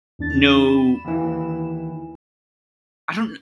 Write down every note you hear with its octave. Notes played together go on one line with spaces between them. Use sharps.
E2 D4 A6
B5 E7
D#2 E3